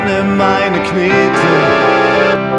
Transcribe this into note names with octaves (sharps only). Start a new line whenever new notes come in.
C#4 F4 G#4 A4 D5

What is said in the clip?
nimm meine Knete